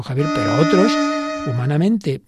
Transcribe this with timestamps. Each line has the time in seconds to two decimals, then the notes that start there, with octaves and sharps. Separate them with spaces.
0.20 D4 D#5